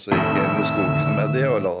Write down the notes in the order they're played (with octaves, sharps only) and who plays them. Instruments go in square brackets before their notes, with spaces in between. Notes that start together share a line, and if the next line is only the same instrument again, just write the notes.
[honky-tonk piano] F1 [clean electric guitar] A2 D#3 [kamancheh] E5 E6
[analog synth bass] D3